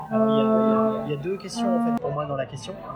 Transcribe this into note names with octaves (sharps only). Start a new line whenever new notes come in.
A3
A#3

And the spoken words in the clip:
Alors il y y a deux questions en fait pour moi dans la question.